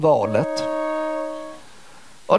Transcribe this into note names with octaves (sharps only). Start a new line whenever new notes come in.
D#4 C#5